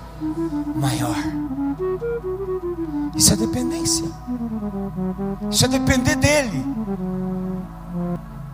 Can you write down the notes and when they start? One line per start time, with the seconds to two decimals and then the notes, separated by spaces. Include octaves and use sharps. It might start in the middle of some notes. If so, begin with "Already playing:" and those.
0.21 D#4
0.36 E4
0.51 D4
0.66 D4
0.74 D#4
0.82 D4
0.91 D#4
0.99 D4
1.07 D#4
1.15 D4
1.23 D#4
1.32 D4
1.49 C4
1.56 C#4
1.79 F#4
2.01 A#4
2.23 F#4
2.38 G4
2.46 F#4
2.62 F4
2.77 E4
2.87 D#4
2.92 D4
3.14 D#4
3.30 D#4
3.37 E4
3.60 E4
4.27 B3
4.38 A#3
4.50 A3
4.60 G#3
4.72 G3
4.95 F#3
5.17 G3
5.40 G#3
5.63 C4
6.53 C4
6.64 C#4
6.75 A3
6.86 G3
6.98 F#3
7.88 F3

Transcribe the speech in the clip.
maior. Isso é dependência. Isso é depender dele.